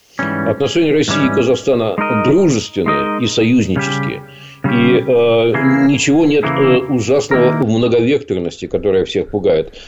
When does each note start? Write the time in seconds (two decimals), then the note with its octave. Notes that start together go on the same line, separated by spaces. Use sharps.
0.19 G#2 E3 G3 C#4
1.08 G#2 E3 G3 C#4
1.98 G#3 D#4 A#4 D#5
2.86 G#3 D#4 A#4 D#5
3.76 C#3 G3 C#4 G4
4.64 C#3 G3 C#4 G4
5.54 C#3 E3 A#3 E4 G#4
6.43 C#3 E3 A#3 E4 G#4
7.31 D#3 A#3 E4 A#4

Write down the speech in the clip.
Отношения России и Казахстана дружественные и союзнические. И э, ничего нет э, ужасного в многовекторности, которая всех пугает.